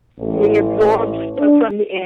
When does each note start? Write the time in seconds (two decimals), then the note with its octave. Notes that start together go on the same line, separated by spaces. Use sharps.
0.18 A1
1.37 D4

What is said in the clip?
we absorb stuff from the